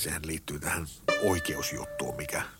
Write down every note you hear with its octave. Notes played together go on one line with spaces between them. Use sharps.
D5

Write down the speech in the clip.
sehän liittyy tähän oikeusjuttuun, mikä,